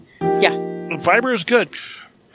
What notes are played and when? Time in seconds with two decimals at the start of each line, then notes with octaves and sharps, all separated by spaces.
0.21 F3 A#3 D#4 G4